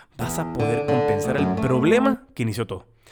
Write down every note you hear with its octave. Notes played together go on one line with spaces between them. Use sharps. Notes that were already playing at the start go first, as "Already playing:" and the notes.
E2
D3
D3
D2
F#2
A3